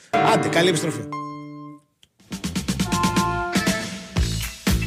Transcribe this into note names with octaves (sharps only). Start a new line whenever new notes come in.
A2 D3 D#3 G3 F5
C6
F4 A5 C6